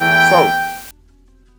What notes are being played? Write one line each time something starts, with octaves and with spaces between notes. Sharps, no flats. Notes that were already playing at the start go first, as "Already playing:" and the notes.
Already playing: E2 E3 A3 G5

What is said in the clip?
So